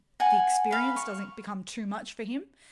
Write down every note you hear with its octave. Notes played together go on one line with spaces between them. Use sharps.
F#5 G#5 A5
B4 F5
C#6